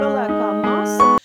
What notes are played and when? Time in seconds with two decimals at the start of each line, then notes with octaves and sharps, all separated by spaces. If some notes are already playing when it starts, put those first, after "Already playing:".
Already playing: G#3
0.29 D#4
0.64 G#3
0.99 B3 C#6